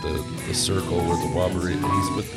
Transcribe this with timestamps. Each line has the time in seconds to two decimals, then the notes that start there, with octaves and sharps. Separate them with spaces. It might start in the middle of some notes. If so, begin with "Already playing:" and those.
Already playing: E2 B5
0.10 B2
0.31 E2
0.49 B2
0.69 E2
0.89 B2
0.98 G#5
1.09 E2 A5
1.30 B2
1.49 F#2
1.70 D3
1.84 B5
1.90 F#2 C#6